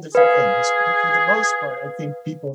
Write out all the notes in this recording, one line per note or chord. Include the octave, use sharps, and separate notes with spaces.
G#4 B4 F5